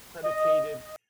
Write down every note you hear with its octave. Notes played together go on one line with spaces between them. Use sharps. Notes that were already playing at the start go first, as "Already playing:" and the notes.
D#5